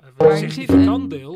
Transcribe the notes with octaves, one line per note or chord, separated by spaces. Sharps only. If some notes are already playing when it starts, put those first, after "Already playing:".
D#3
F#2